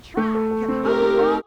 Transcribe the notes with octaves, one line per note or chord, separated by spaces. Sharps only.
A3
A4
A4
C4
A3 G4 A#4
C4
D#4